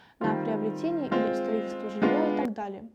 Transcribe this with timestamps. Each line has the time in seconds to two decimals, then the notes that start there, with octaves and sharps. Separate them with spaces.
0.21 D#3 G3 C4 F4
1.11 G#3 C4 F4
2.02 G#3 B3 D4 F4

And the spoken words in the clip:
на приобретение или строительство жилья и так далее.